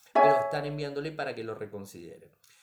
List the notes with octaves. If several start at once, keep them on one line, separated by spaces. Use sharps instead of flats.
C#5 E5 G#5